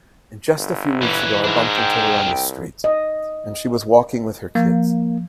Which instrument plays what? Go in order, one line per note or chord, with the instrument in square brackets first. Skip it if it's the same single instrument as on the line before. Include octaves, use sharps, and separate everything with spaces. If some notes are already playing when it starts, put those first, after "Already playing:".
[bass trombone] G1
[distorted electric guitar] A#2 C#4 [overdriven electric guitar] E3
[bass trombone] G#2 [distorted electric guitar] D4 A#4
[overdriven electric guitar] G5
[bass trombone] C2
[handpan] D#5
[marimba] F3 [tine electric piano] A#3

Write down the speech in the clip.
And just a few weeks ago, I bumped into her on the street and she was walking with her kids.